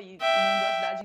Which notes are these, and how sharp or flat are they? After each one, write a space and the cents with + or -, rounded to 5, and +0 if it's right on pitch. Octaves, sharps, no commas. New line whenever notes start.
E5 +5 G5 +0